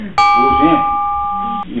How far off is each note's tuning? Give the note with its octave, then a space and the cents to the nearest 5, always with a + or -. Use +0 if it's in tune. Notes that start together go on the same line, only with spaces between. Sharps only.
G#5 -30 D6 +20